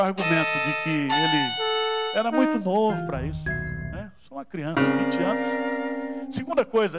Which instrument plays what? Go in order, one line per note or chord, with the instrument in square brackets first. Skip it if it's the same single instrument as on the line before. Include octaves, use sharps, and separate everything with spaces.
[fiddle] A4 D#5
[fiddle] F#5 [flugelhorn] A5
[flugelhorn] A4
D#4
[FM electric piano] E3 G4 G6 [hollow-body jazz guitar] F4 F5
[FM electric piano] G1 E2 [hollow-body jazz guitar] D#3
[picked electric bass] D#1 B1 [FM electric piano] F#4 E5 C7 [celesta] G#6
[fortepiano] C#3 [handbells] C4 C#4 [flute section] A#4 D5 F5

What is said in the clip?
argumento de que ele era muito novo para isso. Né? Sou uma criança, 20 anos. Segunda coisa,